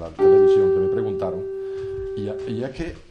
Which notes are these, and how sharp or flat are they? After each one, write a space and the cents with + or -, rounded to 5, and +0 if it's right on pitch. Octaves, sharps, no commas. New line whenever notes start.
G4 -20